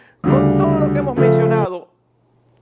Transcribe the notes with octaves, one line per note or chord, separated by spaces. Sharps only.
D2 C#3 G3 D4
C#3 F3 A3